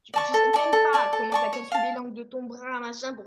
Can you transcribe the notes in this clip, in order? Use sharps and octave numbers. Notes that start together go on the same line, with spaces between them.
D5 A5 C#6
A4
D5 A5 C#6
A4
D5 A5 C#6
A4
D5 A5 C#6
C#5
F5 A5